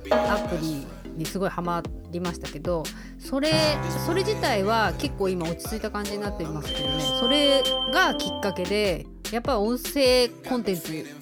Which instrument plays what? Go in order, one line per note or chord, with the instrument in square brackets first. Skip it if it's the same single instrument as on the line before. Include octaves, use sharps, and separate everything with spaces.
[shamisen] A#3 C#4 D#5
[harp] C2 C3 B6 D#7
[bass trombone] G#3
[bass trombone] C4 [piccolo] G7
[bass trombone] D4